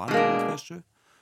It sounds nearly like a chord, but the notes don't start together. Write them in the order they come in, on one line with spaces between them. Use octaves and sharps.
B2 G#3 A#3 D4